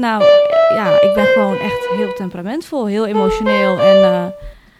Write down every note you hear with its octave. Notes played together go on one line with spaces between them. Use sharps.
D5
E5
D5
C5
B4
A4
C5
D5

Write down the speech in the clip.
Nou, ja, ik ben gewoon echt heel temperamentvol, heel emotioneel. En eh,